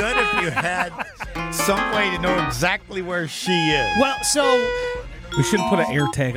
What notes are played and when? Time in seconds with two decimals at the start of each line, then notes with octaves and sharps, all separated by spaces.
0.12 G#4
1.35 E3 F4
1.59 F4 A4 D5
1.77 A3 C4 G#4
1.93 A3 C4
2.26 D#3 D4 G4 A#4
2.38 B3 D#5
3.47 G#5
4.42 B4
5.32 F4 A#5
5.56 A3 A#3 E5 F#5 A#5 C6
5.99 E4 G#5 C6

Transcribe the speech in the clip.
good if you had some way to know exactly where she is? Well, so We should have put an air tag